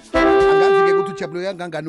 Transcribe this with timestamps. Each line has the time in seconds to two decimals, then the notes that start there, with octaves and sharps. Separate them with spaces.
0.15 C4 E4 G4